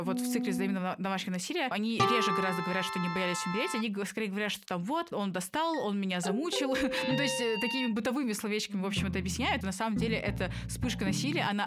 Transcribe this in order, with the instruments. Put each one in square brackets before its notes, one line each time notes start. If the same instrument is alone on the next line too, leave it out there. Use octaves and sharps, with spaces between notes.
[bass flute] B3
[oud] G4 [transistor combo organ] A5 C6 E6
[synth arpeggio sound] A#6
G4 G#4 F5
[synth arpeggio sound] G4 B4 [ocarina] C5
[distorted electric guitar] E4 A5
[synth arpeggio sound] D3 [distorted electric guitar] A#5
[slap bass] E2 C3 F3
A#1 E3 F3 B3
A#1 G#2 C3
A#1
C3 E3 G#3 D4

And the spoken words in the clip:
вот в цикле взаимного домашнего насилия, они реже гораздо говорят, что не боялись умереть, они скорее говорят, что там вот, он достал, он меня замучил. ну, то есть э, такими бытовыми словечками, в общем, это объясняют. На самом деле это вспышка насилия, она